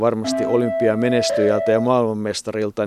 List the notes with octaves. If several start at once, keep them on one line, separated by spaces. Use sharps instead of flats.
C4 E5
C#5 D5